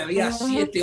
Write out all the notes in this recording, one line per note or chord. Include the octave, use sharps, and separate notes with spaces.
A3
A#3
A#3
C4
D4